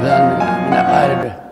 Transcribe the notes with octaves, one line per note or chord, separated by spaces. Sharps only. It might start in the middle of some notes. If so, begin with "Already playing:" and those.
Already playing: F#2 F3 D#5
F5
F#2 G#5
F#5
F3
C#5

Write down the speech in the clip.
فلان من من أقاربه